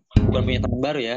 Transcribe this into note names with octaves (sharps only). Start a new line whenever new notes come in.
A1 F2 G#2 C3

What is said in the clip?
bukan punya teman baru ya.